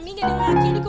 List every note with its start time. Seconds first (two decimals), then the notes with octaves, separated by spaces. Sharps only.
0.22 C#2 F#5
0.40 A#5
0.47 C#3 F3
0.56 G#5